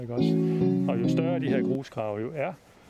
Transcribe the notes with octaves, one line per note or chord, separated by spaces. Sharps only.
E3 A3 C#4 F#4
C3 F#3 C#4 F#4
C3 E3 C4 D#4
F#3 A3 C#4 F#4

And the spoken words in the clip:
ikke også? Og jo større de her grusgrave jo er,